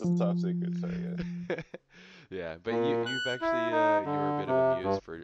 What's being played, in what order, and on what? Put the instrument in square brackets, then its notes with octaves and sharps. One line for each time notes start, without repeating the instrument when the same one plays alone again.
[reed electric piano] F3
[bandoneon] A#2
F#6
E4
D#4
D3
C3
G2